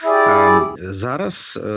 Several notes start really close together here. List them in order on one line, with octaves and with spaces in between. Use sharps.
E4 G#4 D5 G4